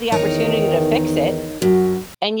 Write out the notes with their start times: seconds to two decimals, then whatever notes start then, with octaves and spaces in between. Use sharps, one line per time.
0.12 E2 D#3 D#4 A#4 C#5
1.62 F#2 F#4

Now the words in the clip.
the opportunity to fix it and